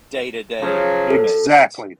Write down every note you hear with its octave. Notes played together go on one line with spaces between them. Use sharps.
C#3 F3 F#3
A4